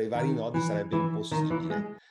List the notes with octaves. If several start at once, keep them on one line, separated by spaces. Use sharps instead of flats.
D#3
E3
E3
D#3
E3
G#3